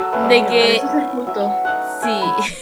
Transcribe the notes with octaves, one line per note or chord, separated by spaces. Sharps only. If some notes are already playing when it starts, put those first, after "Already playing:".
Already playing: F#3 A4
A3 C#4 B4
C#5
A3
E4
F#3 E5
A3 D#4 F#5
A3 G#5
B5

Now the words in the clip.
de Obvio. que, eso es el culto. Sí,